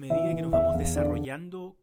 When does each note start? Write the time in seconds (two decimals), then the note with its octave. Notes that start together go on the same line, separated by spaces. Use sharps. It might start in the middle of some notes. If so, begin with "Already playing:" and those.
0.10 E3 E5
0.31 E3
0.53 E2 E5
0.74 E2 F5
0.96 D3 D5